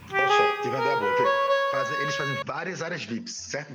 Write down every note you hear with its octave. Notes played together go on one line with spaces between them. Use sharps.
G4
G#4
A#4
B4
C#5
C#5
C#5